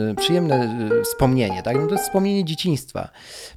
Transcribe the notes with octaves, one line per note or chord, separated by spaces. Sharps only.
G4
G#5
A#4
G#5
G#4
G5